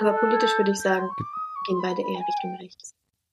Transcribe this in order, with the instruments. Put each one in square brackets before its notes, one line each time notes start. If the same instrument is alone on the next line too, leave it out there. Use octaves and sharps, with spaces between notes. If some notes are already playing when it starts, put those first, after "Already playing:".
Already playing: [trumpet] A4
[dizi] F#6
G#6
G6
G6
C6
C#6
D6
D#6
C#6
C6
B5
B5
G5
G#5
G5